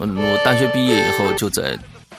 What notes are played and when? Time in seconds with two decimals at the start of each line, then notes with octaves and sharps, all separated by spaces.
0.17 A4 D5
0.87 G4 A4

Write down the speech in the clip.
我大学毕业以后就在